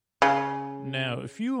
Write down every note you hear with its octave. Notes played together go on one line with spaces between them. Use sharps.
C#3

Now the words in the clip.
Now, a few